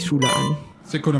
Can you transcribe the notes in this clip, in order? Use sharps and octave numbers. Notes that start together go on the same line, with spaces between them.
D5 B5 C6 D6